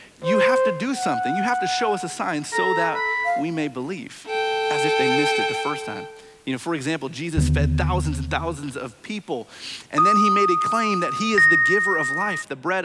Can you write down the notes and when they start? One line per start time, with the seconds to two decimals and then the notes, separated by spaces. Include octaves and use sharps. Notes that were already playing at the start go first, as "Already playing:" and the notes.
0.24 C5
0.94 F#5
2.52 A4 A#5
2.95 B5
3.25 F5
4.26 A4 G5
7.37 D#2 D3 D#3 B3
9.98 D#6
11.38 A#6